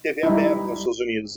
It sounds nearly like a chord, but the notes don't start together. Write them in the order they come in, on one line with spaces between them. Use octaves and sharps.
E4 D#4 G3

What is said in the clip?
TV aberta nos Estados Unidos.